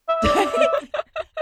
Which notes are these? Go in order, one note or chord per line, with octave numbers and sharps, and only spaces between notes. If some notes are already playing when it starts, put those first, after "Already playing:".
E5
D5
E5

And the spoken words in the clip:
对，